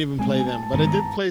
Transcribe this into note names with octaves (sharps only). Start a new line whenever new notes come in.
B2 G#3 C4 G#5
G#5
A5
A5
G2 D#3 G#3 B3 A#5
A#5
A5